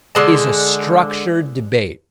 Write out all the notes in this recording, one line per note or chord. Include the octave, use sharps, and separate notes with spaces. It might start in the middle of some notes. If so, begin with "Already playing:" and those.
D3 G#3 A5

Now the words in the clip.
is a structured debate,